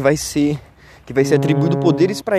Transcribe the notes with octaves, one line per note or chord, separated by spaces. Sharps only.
C#3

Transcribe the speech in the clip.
vai ser que vai ser atribuído poderes para